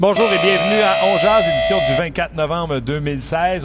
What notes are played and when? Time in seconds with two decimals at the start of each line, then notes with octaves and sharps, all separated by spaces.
0.17 D5 E5